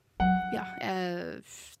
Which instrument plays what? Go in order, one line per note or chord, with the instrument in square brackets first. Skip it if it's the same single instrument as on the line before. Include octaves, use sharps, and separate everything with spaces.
[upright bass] F#3 [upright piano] F#5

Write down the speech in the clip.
Ja, jeg,